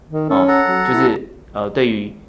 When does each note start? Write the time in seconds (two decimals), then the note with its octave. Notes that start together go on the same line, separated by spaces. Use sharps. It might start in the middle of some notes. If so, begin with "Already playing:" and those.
0.10 D#3
0.30 C#4 A4
0.48 A4 F#5 A#5
0.67 F#3
0.90 E4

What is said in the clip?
哦，就是呃对于